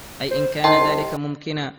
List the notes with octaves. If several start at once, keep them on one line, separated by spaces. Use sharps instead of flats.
C5
D#3 D#5 G5 A5 C6
C2